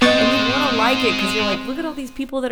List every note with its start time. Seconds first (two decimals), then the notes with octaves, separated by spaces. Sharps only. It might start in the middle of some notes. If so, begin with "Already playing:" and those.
0.02 G#3 B3 C4 C5 D#5 C#6 A6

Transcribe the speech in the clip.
and you want to like it because you're like look at all these people that